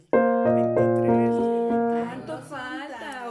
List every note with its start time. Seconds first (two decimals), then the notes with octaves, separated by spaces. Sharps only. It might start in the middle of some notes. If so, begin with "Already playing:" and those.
0.13 A#3 C5
0.45 A#2 D#5
0.77 A#2 C5
1.08 A#3 A#4
1.38 A#3
1.70 A#3